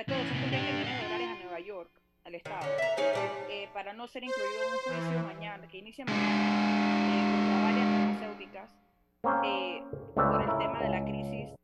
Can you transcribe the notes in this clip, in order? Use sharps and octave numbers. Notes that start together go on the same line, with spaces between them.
E3 C#4
C3 B3
D4 G4
D#5 F#5
F4
D#3
D3 C#4
E5 A#5
C#4 D#4 G#4 C5
A#2 G3 A5
C5
E3
G#3 D4
A#3 C4 C#4 A#4 C5
C#2 A3 C4 D4 B4 E5
C#4 E4 A#4
C#2 A5